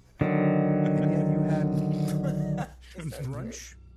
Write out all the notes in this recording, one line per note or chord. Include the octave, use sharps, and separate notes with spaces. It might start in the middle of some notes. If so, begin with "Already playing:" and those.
D3 D#3 F#3